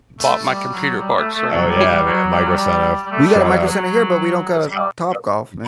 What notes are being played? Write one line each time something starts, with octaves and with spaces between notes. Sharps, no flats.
A3
G3
F#3
G3
A3
A3
F#3
G3
G3
F#3
G3
F#3
G3
G3
A3
G3
F#3
F#3
G3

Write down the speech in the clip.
bought my computer parts from. Oh yeah, man, Micro Center. we got a micro out. center here, but we don't got a Top Golf, man.